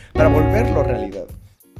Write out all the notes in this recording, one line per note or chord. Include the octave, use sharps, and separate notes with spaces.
A1 D2 A2 C#4 F#4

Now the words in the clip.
para volverlo realidad?